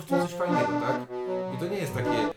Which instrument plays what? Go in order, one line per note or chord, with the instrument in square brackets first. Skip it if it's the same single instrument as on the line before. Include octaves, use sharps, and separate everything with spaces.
[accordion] F3 C#4
F3
B2 D4
B2
B2
B2
F#3
B2
F#3
B2
E3 D4